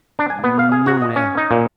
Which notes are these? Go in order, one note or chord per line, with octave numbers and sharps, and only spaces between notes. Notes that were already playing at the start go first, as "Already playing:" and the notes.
D4
G#5
B3
F5
G#4
F#4
D#5
C#4
D#4
A#2